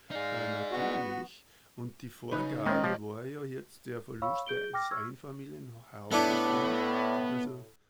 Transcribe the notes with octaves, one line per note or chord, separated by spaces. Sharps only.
D#4 G#4 D5 F5
B3 F#4
C#3 D#4 B4
D#3 G#3 C4 C#4 C#5 D#5
F3 G4
C#5 F5 B5 C#6 E6
G#4 G6 D7 G7
G5 D6 F6 A#6
C#6 E6 F6 G#6
A2 B3 D4 E4 A4